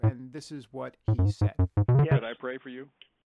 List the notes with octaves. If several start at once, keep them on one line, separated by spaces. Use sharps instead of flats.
A2
A2
F#2
G#2
G#2
F#2
G#2
B2
C#3
D3
C#3